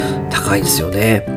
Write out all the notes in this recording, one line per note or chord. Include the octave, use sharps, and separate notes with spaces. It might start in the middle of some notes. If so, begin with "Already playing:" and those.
Already playing: F#2 D3 G3 D#5
C#3 F3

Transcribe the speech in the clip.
高いですよね。